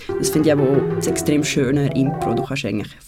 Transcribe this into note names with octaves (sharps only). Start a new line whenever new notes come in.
F#2 F4 G4
C#3
F#4 G#4
G#1
E3 G4 A4
E3 F#4 G#4
G#1 F4 G4
F2 E4 F#4
C#3
C#3
F2
C#3
E3
D3 G4
F#4
F4 G4